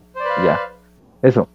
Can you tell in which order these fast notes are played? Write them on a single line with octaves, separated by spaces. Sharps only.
C5 D5 B4 F5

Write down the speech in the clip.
Ya. Eso.